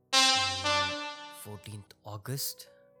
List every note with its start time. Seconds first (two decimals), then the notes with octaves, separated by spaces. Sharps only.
0.13 C4
0.64 D4